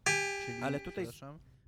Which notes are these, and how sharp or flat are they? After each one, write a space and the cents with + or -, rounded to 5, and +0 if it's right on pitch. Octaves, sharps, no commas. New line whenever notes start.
G4 +20 G#5 +0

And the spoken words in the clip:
Czyli, Ale tutaj- przepraszam,